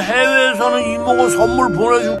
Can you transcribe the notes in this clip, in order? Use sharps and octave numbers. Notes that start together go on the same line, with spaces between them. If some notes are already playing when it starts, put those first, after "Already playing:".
D5 A#5
D5 D6
F4 F6
D4
D5